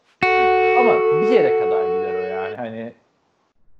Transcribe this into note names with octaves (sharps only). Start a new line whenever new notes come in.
F#4 A4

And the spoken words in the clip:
Hı. Ama bir yere kadar gider o yani hani